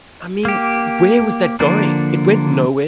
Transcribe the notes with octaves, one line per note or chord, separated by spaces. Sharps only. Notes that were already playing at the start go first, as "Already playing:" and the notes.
A#3 G4
D3 F3 A#3 D4